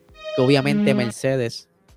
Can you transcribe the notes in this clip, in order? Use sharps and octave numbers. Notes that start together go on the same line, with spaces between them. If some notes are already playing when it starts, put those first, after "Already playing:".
D#5
G#3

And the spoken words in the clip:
que obviamente Mercedes